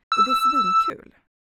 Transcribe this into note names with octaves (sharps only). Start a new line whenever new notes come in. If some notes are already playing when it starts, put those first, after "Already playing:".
E6